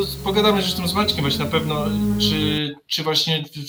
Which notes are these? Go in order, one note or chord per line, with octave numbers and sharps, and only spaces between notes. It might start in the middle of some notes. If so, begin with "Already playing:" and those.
Already playing: C#2 C#3
F#3
F#1 E2 C#3
A3
A1 G#2 G#3